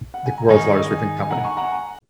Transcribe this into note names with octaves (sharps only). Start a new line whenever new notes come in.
F#5
G#5
A#5
G#2 D#3 G#3 D#4 G#5 C#6
D#5 G#5
G#5
F#5 A#5
G#5 C#6
F#5 A#5